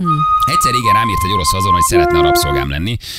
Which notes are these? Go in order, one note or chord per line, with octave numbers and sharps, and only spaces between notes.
D#6
C6
F4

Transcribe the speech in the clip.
Egyszer igen rám írt egy orosz azon, hogy szeretne a rabszolgám lenni.